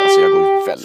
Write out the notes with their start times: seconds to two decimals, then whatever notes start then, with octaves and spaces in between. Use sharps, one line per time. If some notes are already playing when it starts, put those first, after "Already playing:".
Already playing: G4